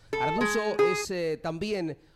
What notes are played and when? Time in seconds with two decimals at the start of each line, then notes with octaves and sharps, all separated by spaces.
0.13 A4
0.41 G#3
0.79 G#4